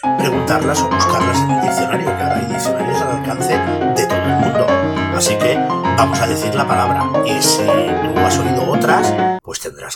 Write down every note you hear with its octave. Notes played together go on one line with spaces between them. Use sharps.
C3 G#5
F#3
F2
D#3
F2
C3 A#5
F#2 C6
C#6
F3 C6
F#2 C6
C#3 A#5
C3 G#5
F#5
F#3 F5
C3 F5
F#3
F#2 F5
C#3 F#5
F5
A#2
F#3 F5
C3 D#5
F#3 G#4
A#4
F2 G#4
C#3
C3
F3 F#4
F#2 G#4
D#3 F4
C3 F#4
F3 G#4
F#2 D#5
C#3 F#5
A#2 F5
G#3 D#5
F#2 C#5
D#3
F#2
F3
G#2 C5
D#3 D#5
C3 F#5
F3 C6
F#2 A#5
C#3 C6
F#2 F5
D#3
G#2
F#3
F#2 F#5
C#3 G#5
C3 C6
D#3 C#5
C3 G#4
D#3 A#4
G#2 C5
C#5
D#3 F4
F2 F#4
G#4
D#3
F#2 F#4
C#3 F4
C3 F#4
F3
A#2 F4
F#3 F#4
F#4
G#2 F4
F#3 F#4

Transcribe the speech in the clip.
preguntarlas o buscarlas en el diccionario, que ahora hay diccionarios al alcance de todo el mundo. Así que vamos a decir la palabra y si tú has oído otras, pues tendrás